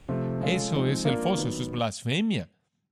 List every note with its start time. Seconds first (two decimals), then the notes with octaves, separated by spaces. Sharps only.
0.09 C3 F3 A3
0.41 G#3 C#4 F4 A4
0.73 F3 G#3 C4 D#4
1.05 A#3 D4 F4 A#4 D5
1.37 D#3 F#3 B3